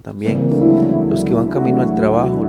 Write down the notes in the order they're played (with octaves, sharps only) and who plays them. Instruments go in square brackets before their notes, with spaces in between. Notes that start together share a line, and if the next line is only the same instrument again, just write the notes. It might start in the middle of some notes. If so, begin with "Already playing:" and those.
[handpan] C#3 E3 G3 A#3 C4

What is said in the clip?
también, los que van camino al trabajo,